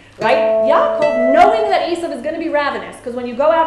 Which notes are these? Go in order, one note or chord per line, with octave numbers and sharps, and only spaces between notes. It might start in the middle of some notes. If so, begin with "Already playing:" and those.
A3
E5